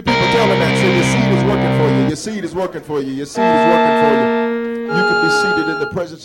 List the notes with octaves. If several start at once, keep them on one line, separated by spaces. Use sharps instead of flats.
C2 A#4
A#3 E5 A5
G#4 F6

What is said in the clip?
people, tell them that. Say, Your seed is working for you. Your seed is working for you. Your seed is working for you. You can be seated in the presence